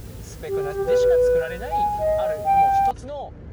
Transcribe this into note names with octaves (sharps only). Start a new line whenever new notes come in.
G4
G4
B4
G#5
D#5
G5